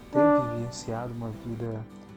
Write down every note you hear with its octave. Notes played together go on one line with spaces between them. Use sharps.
D4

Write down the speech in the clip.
ter vivenciado uma vida